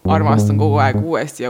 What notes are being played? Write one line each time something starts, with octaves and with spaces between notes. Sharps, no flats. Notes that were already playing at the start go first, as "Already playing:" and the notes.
F#2
G2
G#2
A2
G#2
G#2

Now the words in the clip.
armastan kogu aeg uuesti